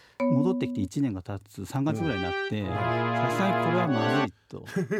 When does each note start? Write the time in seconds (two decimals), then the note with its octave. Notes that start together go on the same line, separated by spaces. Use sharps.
0.20 B3 C#5
1.96 G4 G5
2.62 A#2 E4 F4 G#4
3.85 A3 C4 D4 G4 C#5 F#5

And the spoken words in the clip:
戻ってきて1年が経つ3月ぐらいになってはい。さすがにこれはまずいと。